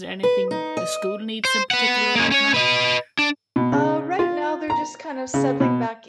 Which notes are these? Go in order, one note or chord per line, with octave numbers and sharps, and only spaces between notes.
B4
D#4
D#5
C5
B4 F#5
A#3 C#4
C#4 C#5
B4 D#5
D4
B2
C#3
F4
A#5
C#3
B2